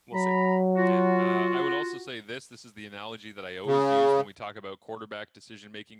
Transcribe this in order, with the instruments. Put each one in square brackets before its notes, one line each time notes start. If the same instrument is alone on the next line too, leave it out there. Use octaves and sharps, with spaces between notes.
[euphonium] F#3 [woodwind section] A#5 B5
[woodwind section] F4 F#4
[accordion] C#3